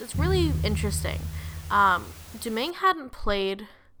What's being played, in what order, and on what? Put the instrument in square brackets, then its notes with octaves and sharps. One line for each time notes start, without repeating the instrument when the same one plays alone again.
[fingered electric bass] F1 D#2